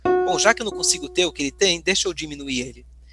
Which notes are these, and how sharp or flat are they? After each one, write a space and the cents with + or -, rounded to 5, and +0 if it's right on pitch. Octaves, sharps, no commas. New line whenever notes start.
F#4 -25
F#4 -35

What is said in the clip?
Bom, já que eu não consigo ter o que ele tem, deixa eu diminuir ele.